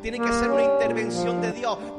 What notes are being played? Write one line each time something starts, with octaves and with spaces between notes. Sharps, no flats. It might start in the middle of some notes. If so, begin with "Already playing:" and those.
A#3
C#4
A#2
F3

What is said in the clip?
Tiene que ser una intervención de Dios.